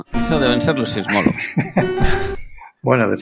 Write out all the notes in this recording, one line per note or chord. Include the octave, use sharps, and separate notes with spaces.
A#3
D4
F#4
G4
G4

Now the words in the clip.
Eso deben ser los sismólogos. Bueno, depende.